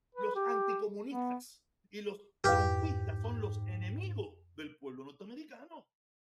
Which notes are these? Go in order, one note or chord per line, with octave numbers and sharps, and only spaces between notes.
B4
G4
B3
F2 G#2 G4 B4 F6